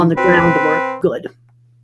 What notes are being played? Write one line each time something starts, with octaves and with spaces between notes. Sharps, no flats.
C4 B4